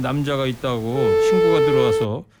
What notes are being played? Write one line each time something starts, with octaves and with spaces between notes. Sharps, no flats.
A4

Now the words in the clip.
남자가 있다고 신고가 들어와서